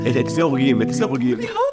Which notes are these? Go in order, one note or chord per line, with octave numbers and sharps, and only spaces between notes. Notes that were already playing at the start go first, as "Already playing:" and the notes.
Already playing: A2 E3 A3 E4
C3 E3 B3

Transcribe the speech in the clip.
את- מי הורגים? את מי ספרו הורגים? לי עוד